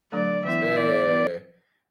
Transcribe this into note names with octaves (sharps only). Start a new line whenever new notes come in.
D3 F#3 A3 D4 A4 D5
E3 B3 E4 E5
E3 B3 E4 D5
E3 B3 E4